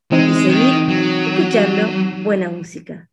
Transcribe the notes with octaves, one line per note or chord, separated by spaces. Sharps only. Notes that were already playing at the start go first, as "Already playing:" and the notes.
E3 G#3 C4 D#4
D#3
F#3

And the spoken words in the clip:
y seguir escuchando buena música.